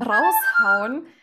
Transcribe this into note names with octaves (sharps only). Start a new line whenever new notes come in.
G#6
A5
A5
G6
F6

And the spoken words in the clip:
raushauen,